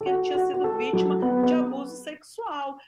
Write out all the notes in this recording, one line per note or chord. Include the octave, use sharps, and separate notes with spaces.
A4
F#4
F#4
F#4
A4
F#3
B3
B3